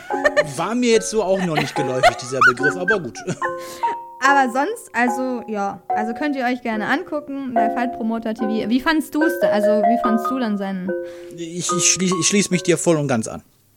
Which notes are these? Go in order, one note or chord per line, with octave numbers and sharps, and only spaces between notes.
C#4 F#4 C#5 G#5
D#4 A#4 C#5
F#4 C5 G#5
C#4 F#4 C#5
F4 C5 C6
A#5
F#4 C5 C6
F#4 C5 G#5
F#4 A#4 C#5 F#5
F4 G#4 C5
C#4 F4 G#4 C5 F5
C#4 F#4 C5
F4 C5 C#5
D#5
D#5
F5
F#4 C#5 D#6
D#6
F4 C5
F4 C5 D#6
C#6
F#4 C#5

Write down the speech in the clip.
War mir jetzt so auch noch nicht geläufig, dieser Begriff, aber gut. Aber sonst, also ja, also könnt ihr euch gerne angucken bei Fight Promoter TV. Wie fandst du es da? Also wie fandst du dann seinen? Ich, ich schließe schließ mich dir voll und ganz an.